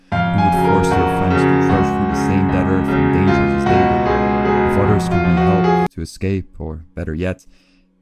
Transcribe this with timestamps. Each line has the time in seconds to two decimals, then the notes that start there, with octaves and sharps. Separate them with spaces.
0.12 F2 F5
0.38 G#5
0.52 C#3 F#3
0.64 A#4
0.91 F2 F#4
1.30 C#3 F#3
1.69 C#2 F#4
2.09 C#3 F#3
2.48 C#2
2.88 C#3 F#3
3.27 C#2 F4
3.66 B2 F#3 F#4
4.06 C#2 G#4
4.45 B2 F#3 G#4
4.84 F2 F#4
5.11 F4
5.24 F3
5.37 F#4
5.64 G#4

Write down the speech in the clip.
Who would force their friends to trudge through the same dead earth and dangers as they did? If others could be helped to escape, or better yet,